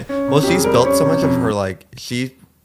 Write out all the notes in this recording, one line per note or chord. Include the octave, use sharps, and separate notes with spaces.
C#4
C3
F2 G4
G#4
G3 A#4
C5
C#4 C#5
C3
F2